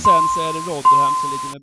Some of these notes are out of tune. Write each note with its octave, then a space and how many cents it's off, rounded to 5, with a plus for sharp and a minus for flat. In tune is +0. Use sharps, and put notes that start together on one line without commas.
C6 +0
C6 -20